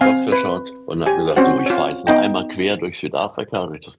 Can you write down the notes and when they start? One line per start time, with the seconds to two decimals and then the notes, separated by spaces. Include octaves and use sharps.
0.01 C4 F5 G#5
0.32 B4
1.06 G4 G#5
1.36 C4 C#4 F#4 C5 F#5
1.66 F4 C#5
2.07 B3 D#4 D#5 G5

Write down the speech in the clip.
Boxershorts und habe gesagt, so, ich fahre jetzt noch einmal quer durch Südafrika, durch das